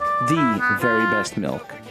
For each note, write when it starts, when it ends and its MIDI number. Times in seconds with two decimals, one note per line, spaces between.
0.01 0.36 74
0.37 0.53 64
0.60 0.74 59
0.82 1.21 65